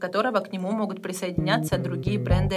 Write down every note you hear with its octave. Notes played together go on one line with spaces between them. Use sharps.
D#3
C3
B2
G1